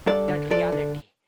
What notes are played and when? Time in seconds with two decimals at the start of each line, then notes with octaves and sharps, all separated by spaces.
0.06 G2 A4 D5
0.28 D3
0.51 F3 A4 D5
0.72 D3